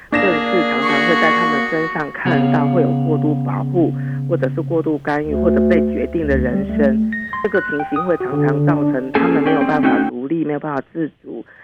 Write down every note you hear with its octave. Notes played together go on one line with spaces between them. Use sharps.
A#3 D4 G#4 A#6 E7
F#4 C#6
C#3 B3 G#4 C#5 F5
D2
D2
G3
A3
A#6
C6
F#6
G5
D#6
F#4
D3
D4
A#3 C4 C#4 G#4 A4 G#5
C#4 D5 G5
C4
A3 C#4 D#4 F#4 F5 G5